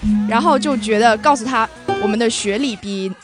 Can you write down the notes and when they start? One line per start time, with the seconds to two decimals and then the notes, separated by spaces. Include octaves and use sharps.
0.02 G#3 F4
1.88 G4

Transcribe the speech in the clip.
然后就觉得告诉他，我们的学历比。